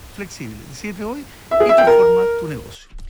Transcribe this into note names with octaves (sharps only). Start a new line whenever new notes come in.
E5
G#4
E5
G5
A#4